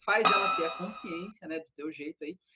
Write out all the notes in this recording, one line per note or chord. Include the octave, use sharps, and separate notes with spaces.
D#6 E6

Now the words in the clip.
faz ela ter a consciência, né, do teu jeito aí,